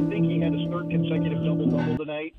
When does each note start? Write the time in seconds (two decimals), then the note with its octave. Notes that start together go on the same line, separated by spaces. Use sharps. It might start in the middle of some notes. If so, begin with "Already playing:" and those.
Already playing: E3 D4
0.16 E3
0.41 D4
0.65 D4
0.91 E3
1.16 D4
1.41 E3
1.65 B2